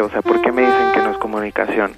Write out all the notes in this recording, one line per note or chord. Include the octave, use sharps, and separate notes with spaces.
F4
G4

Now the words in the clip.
O sea, ¿por qué me dicen que no es comunicación?